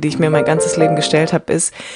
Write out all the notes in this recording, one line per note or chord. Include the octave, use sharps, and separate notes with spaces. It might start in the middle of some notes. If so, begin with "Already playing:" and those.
C2
A#4 D5
C4
A4 C5
G3 D5 F5
C4